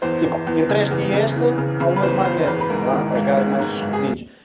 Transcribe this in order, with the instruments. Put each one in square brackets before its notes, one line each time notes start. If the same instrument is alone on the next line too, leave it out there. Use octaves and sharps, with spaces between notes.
[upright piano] E2 C5
E2
E2
C#3
E2
C#3
E3
C#3
C#3
B4
E2 C5
E2 C5
E2 B4
B4
G#2 A#4
D#3
G#1
G#2
G#2
G#1
G#4